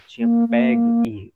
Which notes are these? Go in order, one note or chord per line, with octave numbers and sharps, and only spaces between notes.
A#3
A#3